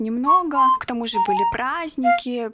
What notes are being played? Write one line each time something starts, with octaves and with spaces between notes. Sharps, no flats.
C#6
C6
A#5
G#5
A#5
F5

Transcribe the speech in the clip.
немного. К тому же были праздники,